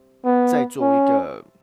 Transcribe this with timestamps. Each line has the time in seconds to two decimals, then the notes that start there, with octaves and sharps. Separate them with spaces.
0.25 B3
0.81 C#4